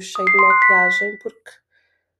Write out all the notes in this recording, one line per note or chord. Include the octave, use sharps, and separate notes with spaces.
D#6
C7
C6
F#6
B6